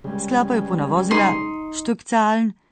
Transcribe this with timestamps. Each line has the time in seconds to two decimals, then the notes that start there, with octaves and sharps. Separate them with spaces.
0.04 C#3 G3 G#3
1.11 D#4 C6